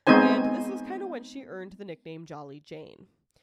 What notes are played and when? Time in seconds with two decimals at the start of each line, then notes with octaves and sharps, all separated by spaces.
0.07 G#3 B3 C4 D#4 C5 G#5